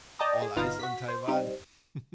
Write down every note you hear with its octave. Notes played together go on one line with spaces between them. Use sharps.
D5 D#5 G5 A5 A#5 D#6
G#4
G1 B3 D#4 F4 F5 A#5
F#4 B6
C5
G3 C4 D#4